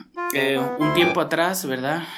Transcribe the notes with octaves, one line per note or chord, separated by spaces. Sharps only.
F4
C3
B3
D2 E4 C6
F#2 A2 E3 G5 G#5 D6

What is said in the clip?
eh, un tiempo atrás, ¿verdad?